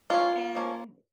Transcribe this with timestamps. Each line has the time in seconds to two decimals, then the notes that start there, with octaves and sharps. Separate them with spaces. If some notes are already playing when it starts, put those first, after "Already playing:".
0.10 F3 A#3 C#4 F4
0.55 F3 A#3 C#4